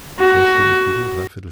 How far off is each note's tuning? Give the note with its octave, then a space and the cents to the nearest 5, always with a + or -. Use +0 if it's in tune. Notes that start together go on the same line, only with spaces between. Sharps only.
F#4 +15